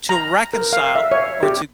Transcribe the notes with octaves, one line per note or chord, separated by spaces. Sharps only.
A#5
A#4
F5
E5
C#5
G4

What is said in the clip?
to reconcile or to